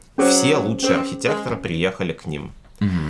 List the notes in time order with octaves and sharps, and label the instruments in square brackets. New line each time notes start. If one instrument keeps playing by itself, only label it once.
[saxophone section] F#3 [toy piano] C#4 G#4 C5
[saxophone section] C4 [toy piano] C#4 G#4 C5
[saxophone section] G#3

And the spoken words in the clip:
Все лучшие архитекторы приехали к ним угу.